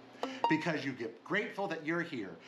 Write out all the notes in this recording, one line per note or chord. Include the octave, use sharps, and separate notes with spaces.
C4
A#5